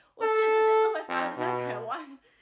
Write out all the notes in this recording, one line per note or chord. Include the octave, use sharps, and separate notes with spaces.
A4
F2
B2